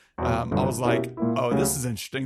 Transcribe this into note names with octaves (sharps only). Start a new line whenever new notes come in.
E2 B2 F#3
G1 G2 D3 F#3
B2 A#3 C#4 E4 G4
A#2 A#3 E4
D2 C#3 G3 C#4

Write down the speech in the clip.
um, I was like, oh, this is interesting.